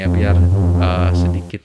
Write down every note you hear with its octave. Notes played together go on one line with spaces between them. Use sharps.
F2
F2
G2
F2
F2
E2
F2